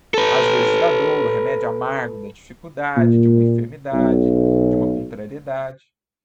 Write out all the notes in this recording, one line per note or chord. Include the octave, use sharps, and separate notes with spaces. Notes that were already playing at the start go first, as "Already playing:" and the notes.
A4 B4
A#2
B1